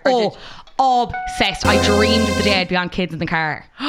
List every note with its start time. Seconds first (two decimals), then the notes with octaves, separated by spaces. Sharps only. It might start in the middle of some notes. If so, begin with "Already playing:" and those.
1.14 F#5
1.65 F2 G#3 B3 C4 C5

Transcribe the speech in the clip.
obsessed? Or Oh, obsessed! I dreamed of the day I'd be on Kids in the Car.